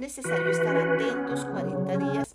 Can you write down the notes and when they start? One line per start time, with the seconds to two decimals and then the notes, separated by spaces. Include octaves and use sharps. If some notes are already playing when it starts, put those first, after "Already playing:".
0.24 E3 F#4 B4
0.46 E3
0.67 C#4 F#4 B4
0.88 C#4
1.09 B3
1.31 C#3
1.52 F#3
1.73 C#3
1.94 C#4